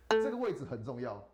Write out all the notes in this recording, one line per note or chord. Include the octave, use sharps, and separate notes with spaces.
A3